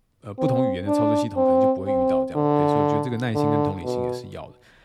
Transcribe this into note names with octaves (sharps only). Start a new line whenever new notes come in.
C4
D4
C4
C4
D3
D3
B2